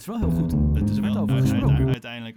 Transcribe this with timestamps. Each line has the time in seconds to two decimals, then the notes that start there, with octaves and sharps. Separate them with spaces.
0.22 E2
0.52 D2
0.81 G#2
1.29 C3
1.44 G#2
1.63 C#2
1.80 C3